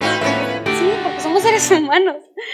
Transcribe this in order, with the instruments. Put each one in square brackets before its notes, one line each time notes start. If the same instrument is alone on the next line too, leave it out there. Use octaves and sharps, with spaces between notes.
[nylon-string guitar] A2 E3 F5 [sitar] C4 D#4 F#4 [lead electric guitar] B4
[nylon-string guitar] D#2 A2 F3 [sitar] A#3 C#4 [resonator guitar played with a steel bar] B3 E5
[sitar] D3 [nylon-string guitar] A3 [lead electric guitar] F#4 E5 [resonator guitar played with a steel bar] G4
[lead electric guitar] B2 D4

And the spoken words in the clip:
Pues sí, porque somos seres humanos.